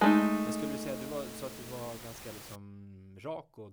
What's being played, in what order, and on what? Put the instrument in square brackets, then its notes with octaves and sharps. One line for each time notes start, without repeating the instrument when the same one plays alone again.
[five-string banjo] G#3 A3 D#4